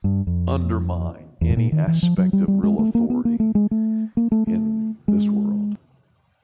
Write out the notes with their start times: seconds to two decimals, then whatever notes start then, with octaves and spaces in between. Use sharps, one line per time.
0.04 G2
0.27 F2
1.41 E2
1.50 A2
1.57 A#2
1.72 D#3
1.87 E3
2.03 F3
2.18 F#3
2.33 G3
2.48 G3
2.63 G#3
2.79 A3
2.95 A#3
3.10 B3
3.25 A#3
3.40 A3
3.55 G#3
3.71 A3
4.17 A#3
4.32 A3
4.47 A3
5.08 G#3